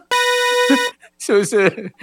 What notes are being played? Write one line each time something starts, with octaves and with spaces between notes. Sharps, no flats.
B4 A#6